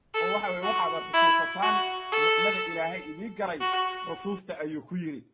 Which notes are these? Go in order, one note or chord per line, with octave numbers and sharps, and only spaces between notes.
A4
F#4
E4
F#4
A4
F#4